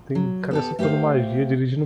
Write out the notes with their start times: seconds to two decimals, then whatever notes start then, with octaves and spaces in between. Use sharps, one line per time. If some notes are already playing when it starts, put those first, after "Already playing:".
0.15 F#3
0.51 B3 G4 A4
0.79 A3 G4 A#4 C5 F5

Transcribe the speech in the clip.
tem cara soltando magia, dirigindo